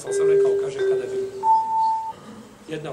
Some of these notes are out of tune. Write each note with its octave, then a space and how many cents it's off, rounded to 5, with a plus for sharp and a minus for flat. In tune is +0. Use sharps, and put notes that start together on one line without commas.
G4 +25
G4 -15
A5 +20